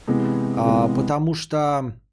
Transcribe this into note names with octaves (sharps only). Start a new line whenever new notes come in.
C3 E3 G#3 B3
C3 E3 G#3 B3